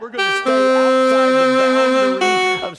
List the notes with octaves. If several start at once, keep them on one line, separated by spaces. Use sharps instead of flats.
G4
C4
F#4